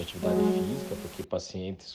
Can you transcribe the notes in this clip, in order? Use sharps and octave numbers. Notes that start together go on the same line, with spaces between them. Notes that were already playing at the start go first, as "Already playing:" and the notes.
F#3 G#3